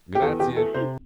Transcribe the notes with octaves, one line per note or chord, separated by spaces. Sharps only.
G4
E2 A4
E2 G4
A3 A4
C3 C5